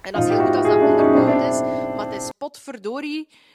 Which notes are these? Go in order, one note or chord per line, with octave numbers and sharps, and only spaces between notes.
A2 F3 D#4 F4
G4
E4 F#4
F#4 G#4
D4 E4
C#4 D#4
B2 C4 D4
D4 E4